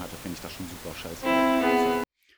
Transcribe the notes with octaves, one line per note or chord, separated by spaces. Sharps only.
C4 E4
B3 G#4